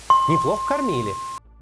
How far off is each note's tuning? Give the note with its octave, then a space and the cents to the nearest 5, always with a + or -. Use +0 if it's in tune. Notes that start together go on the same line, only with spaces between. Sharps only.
C6 +25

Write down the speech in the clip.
неплохо кормили.